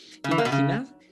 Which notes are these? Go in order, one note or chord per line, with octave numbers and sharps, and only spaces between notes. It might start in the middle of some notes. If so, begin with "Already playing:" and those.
C#3
E3
A#3
B2
C#3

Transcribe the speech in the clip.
imaginad